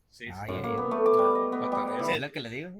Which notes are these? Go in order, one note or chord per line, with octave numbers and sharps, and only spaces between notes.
F#2
A#3
B3
A3
D6
G3
D#5
B3
G3
B4
E4